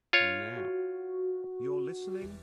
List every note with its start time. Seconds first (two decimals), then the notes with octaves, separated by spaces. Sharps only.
0.13 F4 C#5
0.56 F#4